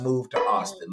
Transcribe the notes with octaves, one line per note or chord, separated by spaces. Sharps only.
B4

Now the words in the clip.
moved to Austin